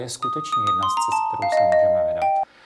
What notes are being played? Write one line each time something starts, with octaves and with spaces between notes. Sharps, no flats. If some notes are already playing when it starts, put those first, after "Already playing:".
D#6
D#6
D#6
C6
A#5
A5
F5
D#5
F5
D#5
G5